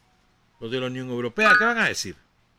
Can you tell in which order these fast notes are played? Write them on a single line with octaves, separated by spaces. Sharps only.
D#7 D#6 F#6 G#6